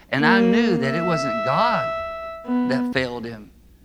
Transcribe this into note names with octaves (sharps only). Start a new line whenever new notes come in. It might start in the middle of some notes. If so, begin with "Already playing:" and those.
A#3
E5
B3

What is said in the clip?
And I knew that it wasn't God that failed him,